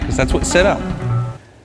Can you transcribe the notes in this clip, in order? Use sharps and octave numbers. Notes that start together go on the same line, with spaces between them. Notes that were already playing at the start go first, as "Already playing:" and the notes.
D4
C4
C4
C#4
C4
D4
D4
G#3
F#3
D3
B2
A2